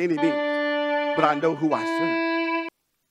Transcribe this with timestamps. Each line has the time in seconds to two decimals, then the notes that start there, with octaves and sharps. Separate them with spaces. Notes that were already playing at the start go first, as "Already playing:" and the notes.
0.18 D4
1.71 E4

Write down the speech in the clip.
any means. But I know who I serve.